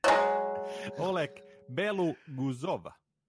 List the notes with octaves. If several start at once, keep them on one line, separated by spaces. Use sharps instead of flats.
F#3 G#3